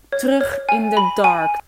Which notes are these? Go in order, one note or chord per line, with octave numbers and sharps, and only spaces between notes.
C#5
C#5
G#5
B5
G#5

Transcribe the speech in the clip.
Terug in de dark.